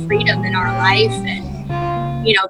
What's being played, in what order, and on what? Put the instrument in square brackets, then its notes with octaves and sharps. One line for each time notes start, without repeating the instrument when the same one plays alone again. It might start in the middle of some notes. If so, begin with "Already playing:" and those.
Already playing: [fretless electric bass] E3
[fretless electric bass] A#2 [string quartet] G#4
[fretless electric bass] G3
[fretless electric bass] A#2 [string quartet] G4
[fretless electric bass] C#4
G3
C#2
[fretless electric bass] C#3 [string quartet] F4
[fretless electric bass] A#3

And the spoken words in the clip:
freedom in our life and you know